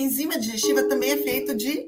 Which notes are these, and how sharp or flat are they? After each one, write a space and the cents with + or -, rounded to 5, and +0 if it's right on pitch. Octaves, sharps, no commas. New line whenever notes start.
D#4 -5 G#4 +0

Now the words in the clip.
enzima digestiva também é feito de